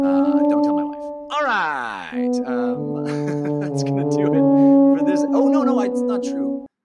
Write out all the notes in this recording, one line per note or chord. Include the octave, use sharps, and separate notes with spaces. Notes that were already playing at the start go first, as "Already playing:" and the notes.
Already playing: C#4
D4
B3
B3
D3
C#3
D3
C#4
D4
C#4
B3
B3
C#4